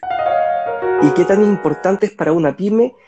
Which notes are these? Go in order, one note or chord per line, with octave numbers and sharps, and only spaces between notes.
F#5
F5
D#5
C#5 F5
A#4 C#5
F#4 A#4
G#4 B4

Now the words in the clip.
¿Y qué tan importante es para una pyme?